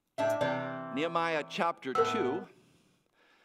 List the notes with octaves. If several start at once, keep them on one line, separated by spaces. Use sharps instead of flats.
A2 D4 E5
C3 E3 C4 D5
A2 B3 A#4 E6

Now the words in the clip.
Nehemiah chapter 2